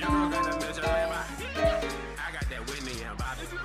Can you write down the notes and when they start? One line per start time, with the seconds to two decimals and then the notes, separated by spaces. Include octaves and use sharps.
0.01 F3 D4 D#4 F4
0.32 G2 A#2 E4 C5
0.82 G2 A#3 F#4 E5 G5 G#5
1.29 C#4
1.55 A3 D#4 G#4 D#5 E5 F#5
1.82 A#3 C#4 G4 G#4 A#4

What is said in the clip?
Your girl got a midget body. I got that Whitney and Bobby.